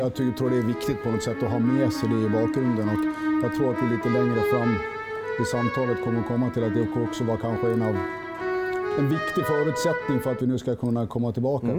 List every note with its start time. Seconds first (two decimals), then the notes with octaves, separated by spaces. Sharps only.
0.14 D#4
0.44 E4
0.74 G#4
1.04 A4
1.33 C#4
1.64 D#4
1.93 C#4
2.24 D#4
2.54 E4
2.84 D#4
3.14 D#4
3.44 D#4
3.74 E4
4.04 G#4
4.34 G#4
4.64 A4
4.94 A4
5.24 B4
5.54 C#5
5.83 F#4
6.14 E4
6.59 D#4
7.03 E4
7.48 F#4
7.93 E4
8.38 F#4
8.83 G#4
9.14 D#5
9.44 B4
9.73 B4
10.03 A4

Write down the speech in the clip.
Jag tycker, tror det är viktigt på något sätt att ha med sig det i bakgrunden. Och jag tror att vi lite längre fram i samtalet kommer att komma till att det också var kanske en av en viktig förutsättning för att vi nu ska kunna komma tillbaka mm.